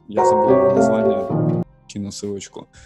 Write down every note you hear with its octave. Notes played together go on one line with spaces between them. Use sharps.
F#4 C5 F#5 A#5
C3 G4 C#5
A3 G4 A4 C#5 F5
G4 C#5
A#2 D#3 F3 F4